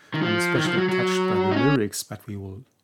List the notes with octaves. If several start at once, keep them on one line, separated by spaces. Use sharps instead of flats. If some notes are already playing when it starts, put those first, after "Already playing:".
D#3
F3
D#3
F3
F#3
F#3
D#4
C#4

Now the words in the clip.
I'm especially touched by the lyrics, but we will